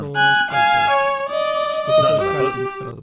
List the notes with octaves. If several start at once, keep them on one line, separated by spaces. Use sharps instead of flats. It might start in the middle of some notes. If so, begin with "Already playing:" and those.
G#5 F#6
F5 G#5
C#5
D5 D#5
D#5
G4